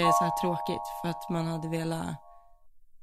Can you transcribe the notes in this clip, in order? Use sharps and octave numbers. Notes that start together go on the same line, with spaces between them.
D#5 F5 G#5 A#5 C#6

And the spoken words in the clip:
jag är så här tråkigt för att man hade velat